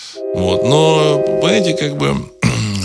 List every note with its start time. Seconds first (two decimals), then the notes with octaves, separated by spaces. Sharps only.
0.15 E4 F#4 G4 C5 D#5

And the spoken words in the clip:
Вот. Но, понимаете, как бы